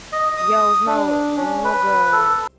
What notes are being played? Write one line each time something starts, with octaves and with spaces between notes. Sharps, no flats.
D#5
D#6
D4
C#4
B4
A4